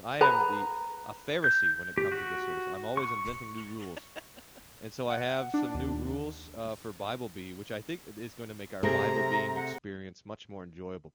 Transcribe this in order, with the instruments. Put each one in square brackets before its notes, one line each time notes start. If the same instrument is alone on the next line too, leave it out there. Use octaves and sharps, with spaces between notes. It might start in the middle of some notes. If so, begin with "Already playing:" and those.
[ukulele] B4 A#5
[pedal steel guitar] G6
G4
F#4
C#6
[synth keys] F#5
D4
D#2
[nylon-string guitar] C3 A3 G#4 [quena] A#5
[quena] F#5